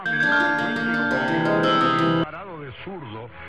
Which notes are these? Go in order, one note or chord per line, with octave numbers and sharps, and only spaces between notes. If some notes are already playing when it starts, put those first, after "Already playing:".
A#3 G6
G#6
D4 G6
F6
F4
A#3
A#3
D4
C3
E3
G#3
C3 E6
C3 D#6
E3